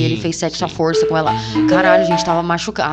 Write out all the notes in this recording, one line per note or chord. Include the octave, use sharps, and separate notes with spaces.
A4
A5
D#4
C#5
E5
A5
A5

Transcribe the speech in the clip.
ele fez sexo à sim. força com ela. Uhum. Caralho, gente, tava machucado.